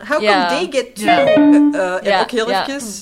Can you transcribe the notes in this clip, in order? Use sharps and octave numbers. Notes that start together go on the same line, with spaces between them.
F5
C#5
D#5
D4